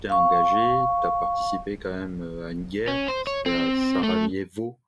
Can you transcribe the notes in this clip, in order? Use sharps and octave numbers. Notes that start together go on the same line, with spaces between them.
F5 C#6
C#4
C5
C#5
C4
A3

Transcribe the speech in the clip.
t'es engagé, tu as participé quand même euh, à une guerre, c'était à Sarajevo,